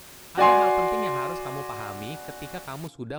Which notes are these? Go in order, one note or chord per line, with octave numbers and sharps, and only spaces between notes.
F#4 D5 G#5 C6